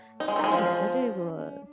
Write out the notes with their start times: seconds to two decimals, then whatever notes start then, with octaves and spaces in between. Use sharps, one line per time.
0.20 D#4
0.28 G#3
0.36 A3
0.44 G#3
0.52 F3